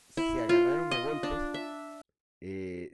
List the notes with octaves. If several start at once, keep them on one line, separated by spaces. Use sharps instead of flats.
E4
F4
D#5
D4
E5